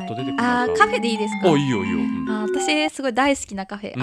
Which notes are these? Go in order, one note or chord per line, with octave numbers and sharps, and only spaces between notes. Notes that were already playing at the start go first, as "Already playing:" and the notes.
F5
C#4
D4
A4
G#3
A5
G3
B5
A3
C4
F#4
G5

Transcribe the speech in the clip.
パッと出てこないか、あーカフェでいいですか？おいいよいいよ、うん。あー私すごい大好きなカフェ、うん。